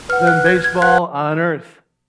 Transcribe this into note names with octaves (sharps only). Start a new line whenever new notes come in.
B4 F#5 F6
F#6
G#6
G#6
B4 F#5 F#6